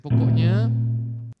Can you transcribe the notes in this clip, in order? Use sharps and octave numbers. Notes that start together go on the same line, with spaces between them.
A#2 A3 C4